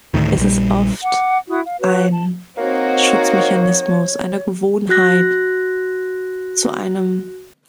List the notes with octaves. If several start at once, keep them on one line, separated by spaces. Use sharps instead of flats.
D2 A2 D#3
A#1 G3
F#5 D6
E4 F#4 D#6
F5
F#4 B4 C#5
A5
A#3 C4 D#4 F#4 C#5
F#4 F#6 A#6